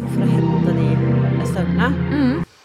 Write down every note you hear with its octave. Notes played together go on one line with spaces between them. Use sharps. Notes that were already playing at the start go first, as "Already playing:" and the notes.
Already playing: E2 C3 E3 G3 A#3
A#5
C6
E2 C#3 F3 C6
C6
A#5